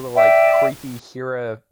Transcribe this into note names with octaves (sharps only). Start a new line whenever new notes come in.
D5 E5 G5